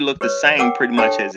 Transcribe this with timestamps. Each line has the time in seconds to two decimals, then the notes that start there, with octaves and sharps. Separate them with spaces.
0.21 G4 B4 C#5
0.59 A#4 F#5 G5 D6
0.97 D4 G4 A4 C#5 G5 A5